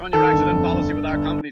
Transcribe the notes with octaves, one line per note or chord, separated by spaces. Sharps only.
D#3 A4
G1
F2
G1
G1
G1